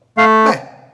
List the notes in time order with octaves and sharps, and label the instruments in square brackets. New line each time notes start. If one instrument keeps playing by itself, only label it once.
[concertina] A3 F5